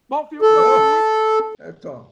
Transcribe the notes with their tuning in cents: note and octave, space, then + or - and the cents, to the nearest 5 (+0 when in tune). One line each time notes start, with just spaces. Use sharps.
A4 -10